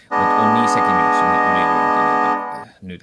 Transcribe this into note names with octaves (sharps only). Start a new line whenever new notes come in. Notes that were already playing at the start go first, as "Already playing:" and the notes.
G#3 B3 D4 D#5